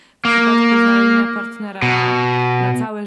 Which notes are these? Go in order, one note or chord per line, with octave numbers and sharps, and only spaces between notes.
A#3
B2